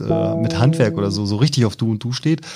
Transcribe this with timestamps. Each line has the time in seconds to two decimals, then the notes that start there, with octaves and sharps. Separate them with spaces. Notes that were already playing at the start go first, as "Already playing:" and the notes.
0.10 E3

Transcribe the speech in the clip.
äh, mit Handwerk oder so, so richtig auf Du und Du steht.